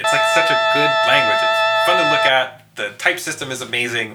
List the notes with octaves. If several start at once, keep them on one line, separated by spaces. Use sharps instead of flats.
E5 A5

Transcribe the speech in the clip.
It's like such a good language. It's fun to look at. The type system is amazing.